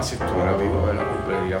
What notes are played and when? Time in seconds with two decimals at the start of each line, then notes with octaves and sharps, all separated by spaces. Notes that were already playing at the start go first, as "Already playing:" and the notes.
0.20 E3 F3 A#3 C4 A4 C#5
0.34 F#2 F3
0.61 G2
0.99 G4 G#4 C#5 E5
1.32 G#4 B4 F5